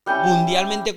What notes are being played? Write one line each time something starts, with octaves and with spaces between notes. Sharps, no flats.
G3 C#4 E4 G5